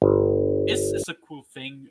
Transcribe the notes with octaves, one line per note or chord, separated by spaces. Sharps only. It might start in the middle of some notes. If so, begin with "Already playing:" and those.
G1